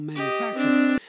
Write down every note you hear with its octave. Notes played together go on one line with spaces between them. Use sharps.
G4 D#5
C4 D4